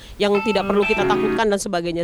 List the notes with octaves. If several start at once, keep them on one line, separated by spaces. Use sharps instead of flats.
A4
G3
E5 G5 A5
C#3 F#3
A3 D#4 G4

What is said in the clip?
yang tidak perlu kita takutkan dan sebagainya.